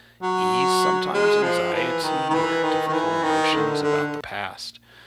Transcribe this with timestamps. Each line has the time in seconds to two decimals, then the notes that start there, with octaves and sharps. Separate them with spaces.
0.22 F#3
1.13 G#3
1.43 F3
1.74 E3
2.03 D#3
2.30 D#3
2.34 E3
2.63 D#3
2.88 D#3
2.93 E3
3.23 D#3
3.54 D3
3.83 D3